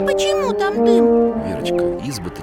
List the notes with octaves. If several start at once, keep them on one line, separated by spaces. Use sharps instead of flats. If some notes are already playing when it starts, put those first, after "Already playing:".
Already playing: G3
G#3
A#3
A3
F3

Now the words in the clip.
почему там дым? Верочка, избы-то